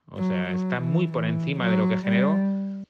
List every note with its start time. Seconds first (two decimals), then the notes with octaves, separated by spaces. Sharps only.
0.18 F#3
0.49 F#3
0.80 E3
1.12 E3
1.59 F#3
2.06 G3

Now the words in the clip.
O sea, está muy por encima de lo que generó.